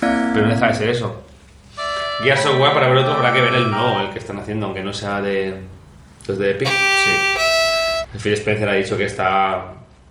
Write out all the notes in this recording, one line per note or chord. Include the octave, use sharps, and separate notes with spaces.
A#3 C4 E4 D5 F5 G#6
D5 E5
A3 G5 B5
E5 D6
G5 A#5 F6
G4
E5